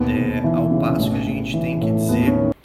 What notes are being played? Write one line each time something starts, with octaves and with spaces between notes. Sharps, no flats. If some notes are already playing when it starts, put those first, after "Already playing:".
Already playing: D#2 B2 B3
D#2
E3
C#3
A1
A1
E3
A2
D#2 B3
C#4
D#3